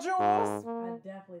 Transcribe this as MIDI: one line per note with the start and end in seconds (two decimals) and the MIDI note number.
0.19 0.57 44
0.64 0.94 58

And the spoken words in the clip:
Jules. I definitely